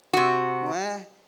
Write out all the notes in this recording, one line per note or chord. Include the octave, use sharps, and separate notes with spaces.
C3 F#4